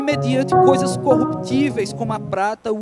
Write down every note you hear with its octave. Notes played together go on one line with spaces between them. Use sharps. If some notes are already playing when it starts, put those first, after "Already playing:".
Already playing: G#4
C#3
F#3
B2 F#4
F#3
B2
B2 D#4
F#3
B2
G#3
C#3
G#3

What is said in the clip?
mediante coisas corruptíveis como a prata